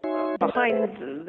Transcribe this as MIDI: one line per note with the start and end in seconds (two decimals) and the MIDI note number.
0.04 0.36 63
0.04 0.36 66
0.04 0.36 73
0.04 0.36 76
0.04 0.36 80
0.04 0.36 84
0.41 0.50 56
0.41 0.50 61
0.41 0.50 70
0.41 0.50 71
0.41 0.50 74
0.55 0.65 69
0.55 0.65 75
0.55 0.65 77
0.55 0.65 80
0.55 0.65 91
0.70 0.85 68
0.70 0.85 69
0.70 0.85 71
0.70 0.85 72
0.70 0.85 76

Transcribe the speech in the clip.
behind